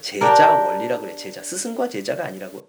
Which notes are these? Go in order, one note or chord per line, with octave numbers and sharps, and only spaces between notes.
D4 G4 A#4